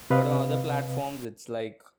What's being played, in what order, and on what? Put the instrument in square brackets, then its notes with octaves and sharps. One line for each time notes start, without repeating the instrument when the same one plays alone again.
[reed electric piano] C3 B4 D#5 F5